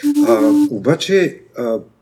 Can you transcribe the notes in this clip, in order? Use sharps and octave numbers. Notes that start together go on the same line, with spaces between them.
D4
D4
F4
D4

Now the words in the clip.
А, обаче, а,